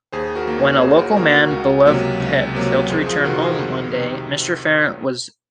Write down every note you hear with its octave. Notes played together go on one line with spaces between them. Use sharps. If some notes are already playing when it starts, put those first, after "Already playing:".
D#2 G#4 C5
F#4 A#4
D#3 A#3
G#4 C5
C#5
D#2 G#4 C5
F#4 A#4
D#3 A#3 F#4 A#4
F#4 A#4
C#2
C3 F#3 A#3
C#2
C3 F#3 A#3
F2 G#4 C5
F4 G#4
C3 D#3 F#4 A#4
G#4 C5
F2
C3 D#3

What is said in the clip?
When a local man, beloved pet, failed to return home one day, Mr. Farrant was